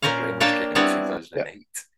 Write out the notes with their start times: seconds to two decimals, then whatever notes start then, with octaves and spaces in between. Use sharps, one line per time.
0.02 A#2 C#4 A#4 C5 C#5 F5
0.40 A#3 D4 C#5 F5 G5 A5
0.75 G3 B3 C4 D4 E4 C#5